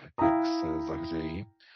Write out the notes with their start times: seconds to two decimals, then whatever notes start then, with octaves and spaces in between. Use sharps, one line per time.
0.18 E4 F5 G5 A#5 D#6